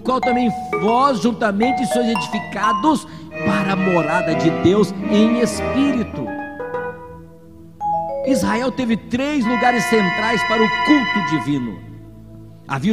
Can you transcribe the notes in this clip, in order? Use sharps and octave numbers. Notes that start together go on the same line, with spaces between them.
F#5
G#4
B5
F#5
D#5
B5
F5
C6
D#3 E3 D#5
D#5 E5
F3 B3 C4 G4 B4 F5
F#3 G3
E2 A3 D4 D#4 D#5
E2 G#3 D4 G4 D#5
D4
G#5
G#5
B4
B4
G#5
E5
C#5
C5
B5
F4 B5